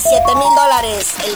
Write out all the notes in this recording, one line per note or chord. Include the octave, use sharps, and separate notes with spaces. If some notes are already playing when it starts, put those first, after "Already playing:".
E5
F5
C#6
G#5
A#5